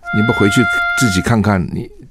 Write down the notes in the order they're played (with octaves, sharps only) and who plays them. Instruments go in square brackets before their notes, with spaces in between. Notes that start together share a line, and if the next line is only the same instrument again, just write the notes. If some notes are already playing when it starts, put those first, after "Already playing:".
[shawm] F5